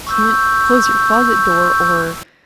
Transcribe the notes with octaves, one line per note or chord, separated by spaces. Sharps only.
C#6 E6 G6